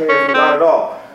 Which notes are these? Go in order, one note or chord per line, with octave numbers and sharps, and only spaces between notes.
C#4
C#4
C4